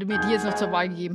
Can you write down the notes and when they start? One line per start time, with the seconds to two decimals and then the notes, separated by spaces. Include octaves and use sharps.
0.11 D#2 F#4 G#4 G6
0.48 G#3